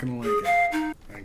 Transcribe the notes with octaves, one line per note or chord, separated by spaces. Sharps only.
G#4
F5
D#4